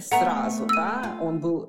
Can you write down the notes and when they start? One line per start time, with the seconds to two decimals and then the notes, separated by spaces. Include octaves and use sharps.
0.12 A3 B3 F#5 A#5
0.69 E6 D#7
1.03 F4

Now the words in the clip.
сразу, да, он был